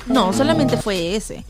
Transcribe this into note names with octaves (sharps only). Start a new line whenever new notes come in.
A3 E5
A#2
D#3 D#5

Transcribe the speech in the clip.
No, solamente fue ese.